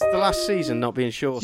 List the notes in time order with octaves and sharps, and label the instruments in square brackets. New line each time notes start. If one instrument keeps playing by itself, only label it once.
[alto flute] G4 [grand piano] D#5
[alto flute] G4
G4
F4
F4
D#4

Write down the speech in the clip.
The last season not being shorter.